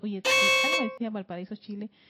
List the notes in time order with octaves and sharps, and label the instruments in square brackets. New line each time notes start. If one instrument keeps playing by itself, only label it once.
[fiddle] C5 C#6